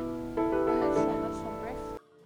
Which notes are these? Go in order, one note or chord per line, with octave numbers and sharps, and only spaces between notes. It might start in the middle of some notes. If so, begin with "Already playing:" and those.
Already playing: B2 B3 E4
E4 A4
G4 B4
E4 A4
D4 G4
G2 E3 A3 E4 A4